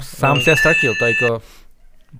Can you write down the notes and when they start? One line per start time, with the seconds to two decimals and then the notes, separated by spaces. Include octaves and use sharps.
0.25 E7
0.36 F7
0.46 E7
0.57 A6